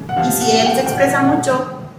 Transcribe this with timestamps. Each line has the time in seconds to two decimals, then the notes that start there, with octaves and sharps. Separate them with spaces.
0.09 F#5
0.16 C3 F3 F5
0.41 F#5
0.66 G5
0.86 G5
0.92 B2 F#5
1.17 F#5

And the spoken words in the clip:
Y si él se expresa mucho,